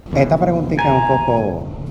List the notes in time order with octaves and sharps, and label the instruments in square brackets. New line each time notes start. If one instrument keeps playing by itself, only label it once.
[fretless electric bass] D#2 B2 E3
[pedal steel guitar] G#5 [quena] A#5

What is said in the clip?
Esta preguntita es un poco